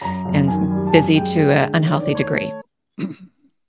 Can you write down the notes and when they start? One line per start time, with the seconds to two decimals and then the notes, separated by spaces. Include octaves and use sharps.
0.01 F#2 A#5
0.25 F#2
0.47 D#3 G#5
0.70 G3
0.87 A5
0.93 F#2 G#5
1.15 G#3 G5
1.38 G#3 G5
1.62 D3
1.84 D#3 C#5
2.00 D5
2.08 A3
2.15 C#5
2.30 A3